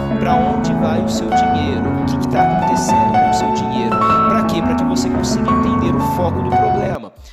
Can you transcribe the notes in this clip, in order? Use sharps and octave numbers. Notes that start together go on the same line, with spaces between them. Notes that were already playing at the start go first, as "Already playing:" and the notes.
Already playing: C#2 C#3 C#5
A3
E2 F#5
E1
E3
A2
A1
A3
E2 F#5
F#1
C#3
C#3
E2
F#3
E3 F#5
F#2
A5
B3
A2 A5
B1
F#5
A3
B2 A5
B1
A3
A2 E6
C#6
A1 E6
A3
E3
E2
C#4
B2
C#2
A3
E2 C#6
F#1
C#3
E2 A5
F#1
B2
B2 F#5
C#2